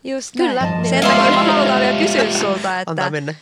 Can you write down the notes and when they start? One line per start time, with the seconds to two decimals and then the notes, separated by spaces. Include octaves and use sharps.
0.61 F3 D#5 A5
1.02 F3 G3 G#3 F4 E5 C6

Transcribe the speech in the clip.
Just Kyllä, näin. Sen takia mä halutaan vielä kysyä sulta, että